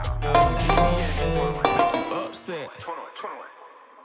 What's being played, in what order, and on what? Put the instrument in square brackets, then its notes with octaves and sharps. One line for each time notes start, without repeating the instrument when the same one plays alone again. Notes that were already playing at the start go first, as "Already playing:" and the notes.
[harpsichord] D3
[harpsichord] E3 [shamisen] F4
[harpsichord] E3
[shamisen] G4
[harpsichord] F3 [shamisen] F4
[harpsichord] D3
E3
D3
[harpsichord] A#2 [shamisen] G4
[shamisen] F4
E4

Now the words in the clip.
All these VVS make you upset.